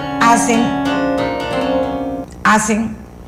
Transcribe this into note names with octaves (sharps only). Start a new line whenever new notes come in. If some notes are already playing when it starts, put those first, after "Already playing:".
Already playing: D3 C#4
F#3 A3
D3 C#4
F3 G#3 D4
A#2 D#4
D4
F#3 A#3 C4
C#4
C3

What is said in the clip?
hacen, hacen